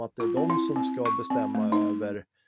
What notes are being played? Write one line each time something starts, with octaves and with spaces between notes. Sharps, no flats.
F4
C4
E4
C4
C#6
C4
A3
D#4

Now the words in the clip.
att det är de som ska bestämma över